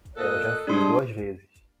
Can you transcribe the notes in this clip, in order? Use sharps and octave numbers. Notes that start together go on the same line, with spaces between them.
A#2 A4 D#5 F#6
C3 G3 G#3 D4 C6 D#6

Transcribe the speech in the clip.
é, eu já fui duas vezes.